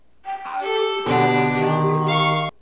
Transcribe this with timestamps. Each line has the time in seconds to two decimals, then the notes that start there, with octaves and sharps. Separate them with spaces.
0.25 G5
0.61 G4 A4
1.06 B2 D3 B3 D4
1.52 D#3
2.07 F5 C#6